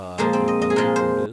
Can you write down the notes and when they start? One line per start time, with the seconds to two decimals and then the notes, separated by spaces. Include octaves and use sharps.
0.18 A#2 F3 G#3 A#3
0.33 C4
0.48 D#5
0.62 D#5
0.70 G#4
0.76 A#2 F3 G#3 A#4
0.96 C5